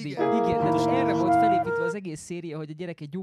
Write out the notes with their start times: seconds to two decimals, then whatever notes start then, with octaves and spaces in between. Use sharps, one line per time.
0.19 A#3 E4 G#4
0.60 D#2 A2 E4
1.27 F5
1.64 A#4